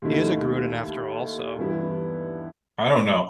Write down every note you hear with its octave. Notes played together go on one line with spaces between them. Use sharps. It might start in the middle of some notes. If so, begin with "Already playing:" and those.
D#2 D#3 A3 E4 A4
G2 E3 B3 E4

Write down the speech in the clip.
He is a Gruden after all, so I don't know.